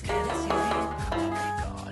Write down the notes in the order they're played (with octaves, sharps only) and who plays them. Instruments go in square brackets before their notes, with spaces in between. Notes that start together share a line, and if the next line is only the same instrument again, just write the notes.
[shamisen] G#3 [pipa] A#3
[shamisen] F3 [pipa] E4
[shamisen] E3 [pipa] G#4
[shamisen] E3 [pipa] G#3
[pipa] G#3
[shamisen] F3 [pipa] E4
[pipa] G#4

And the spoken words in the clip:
que decidir. Aplica